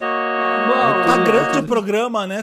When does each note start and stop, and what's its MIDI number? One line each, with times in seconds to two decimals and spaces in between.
0.01 1.58 58
0.01 1.58 66
0.01 1.58 73
0.01 1.58 75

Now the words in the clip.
É. Bom, É Tá Tudo- grande tudo- o programa, né?